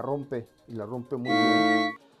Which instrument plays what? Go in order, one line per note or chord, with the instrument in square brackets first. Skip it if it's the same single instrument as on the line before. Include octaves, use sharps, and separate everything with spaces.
[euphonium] A2 [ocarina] D#4 [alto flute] F5 [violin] C#6 B6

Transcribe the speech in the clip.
rompe y la rompe muy bien